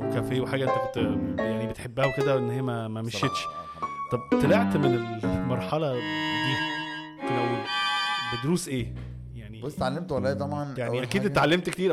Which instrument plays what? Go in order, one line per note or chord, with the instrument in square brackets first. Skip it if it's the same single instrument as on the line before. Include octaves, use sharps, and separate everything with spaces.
[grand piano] A2 C#3 E4 G4
C5 C#5 G5 C6
E2 G2 C4
A3 C#5 A#6
[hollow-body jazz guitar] E5
G#4
[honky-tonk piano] D6
C#6
B3
G2
F4
F#2
[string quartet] D#3 A#5 B5 G#6
C#4 F4 G4 G#5
G#5 B5 D6 G6 A6
[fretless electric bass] B1
F#3
G2